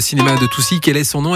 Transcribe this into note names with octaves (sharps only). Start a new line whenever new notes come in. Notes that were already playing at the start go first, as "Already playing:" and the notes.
F4
E4
C#5